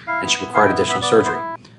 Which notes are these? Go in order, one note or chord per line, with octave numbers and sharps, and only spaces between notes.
E4 F5
B3
E4
E4 F5
G5
B3
B3 E5
B3 D5
E4
C5
E4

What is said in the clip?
and she required additional surgery.